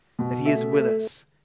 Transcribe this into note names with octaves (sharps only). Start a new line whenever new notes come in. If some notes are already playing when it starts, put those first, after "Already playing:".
B2
A3 E5
A3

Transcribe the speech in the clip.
that he is with us